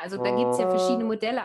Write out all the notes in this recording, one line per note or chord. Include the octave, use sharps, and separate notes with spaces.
B2
F#3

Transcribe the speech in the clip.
Also da gibt es ja verschiedene Modelle.